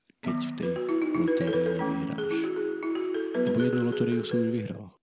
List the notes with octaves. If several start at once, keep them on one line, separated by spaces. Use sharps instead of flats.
D#3 F#3 B3
B4
F#4
E4
D#4
E4
B4
C#5
A4
B4
A4
E3 A3 C#4
G#4
E4
F#4
G#4
E4
F#4
A4
F#3 B3 B4
B4
G#4
F#4
G#4
A4
B4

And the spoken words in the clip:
keď v tej lotérii nevyhráš. Lebo jednu lotériu si už vyhral.